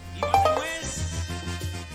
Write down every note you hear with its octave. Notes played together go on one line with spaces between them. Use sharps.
D5
G5
D#5
C5